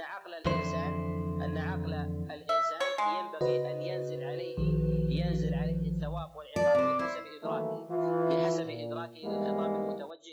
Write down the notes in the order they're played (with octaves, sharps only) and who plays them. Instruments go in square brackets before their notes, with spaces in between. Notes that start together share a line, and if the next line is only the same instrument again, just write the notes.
[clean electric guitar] F2 D3 E3 E4 C5
[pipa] E5
C#5
G#3
[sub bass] C#3 [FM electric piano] F#4 B4 C5 [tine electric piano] D#5
[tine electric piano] A#1 D#3 [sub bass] F3
[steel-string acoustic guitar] D5 [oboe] A5
[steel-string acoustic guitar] C3 C5 [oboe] D6
[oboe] E4 [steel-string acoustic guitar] C5
[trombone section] D#3 E3 F#3 A3 A#3
E3 F4
A#2
G#2 E3 G3 G#3 A#3 B3